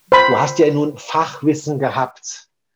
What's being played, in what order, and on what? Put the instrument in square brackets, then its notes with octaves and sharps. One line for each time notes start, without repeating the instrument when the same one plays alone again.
[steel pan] C5 B5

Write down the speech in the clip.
du hast ja nun Fachwissen gehabt